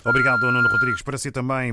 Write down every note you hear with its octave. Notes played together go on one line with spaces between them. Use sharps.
F6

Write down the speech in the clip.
Obrigado, Nuno Rodrigues. Para si também,